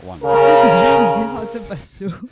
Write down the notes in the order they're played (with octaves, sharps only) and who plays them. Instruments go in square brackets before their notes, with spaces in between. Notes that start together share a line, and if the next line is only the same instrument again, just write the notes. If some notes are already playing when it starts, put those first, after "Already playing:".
[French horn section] C#3 A#4